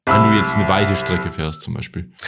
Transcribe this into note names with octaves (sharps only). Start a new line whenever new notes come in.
C2 B5 E6